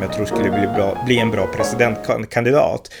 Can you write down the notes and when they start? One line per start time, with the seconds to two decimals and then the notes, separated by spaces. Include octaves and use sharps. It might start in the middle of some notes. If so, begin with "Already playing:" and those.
Already playing: B1
0.10 D#5
0.31 A#2 F#3 A#3 D#5
0.52 F5
0.74 F2 F#5
0.95 G#5
1.17 F3 A#3 A#5
1.39 B4
1.60 G#2 C#5
1.82 D#5